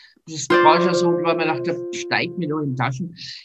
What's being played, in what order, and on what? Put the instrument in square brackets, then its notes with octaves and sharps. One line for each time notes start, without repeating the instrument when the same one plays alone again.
[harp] F4 C5 D5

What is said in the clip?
das war schon so, weil man dachte, steigt mir doch in Taschen.